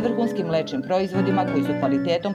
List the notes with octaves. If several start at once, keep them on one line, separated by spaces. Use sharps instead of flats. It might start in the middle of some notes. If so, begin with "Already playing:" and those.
Already playing: C#3 G#3 B3 D4
B2 F#3 B3 C#4
D4
C#4
D4
C#4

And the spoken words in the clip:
vrhunskim mlečnim proizvodima koji su kvalitetom